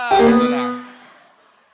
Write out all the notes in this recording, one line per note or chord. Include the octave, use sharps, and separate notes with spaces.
G4
A#3
B3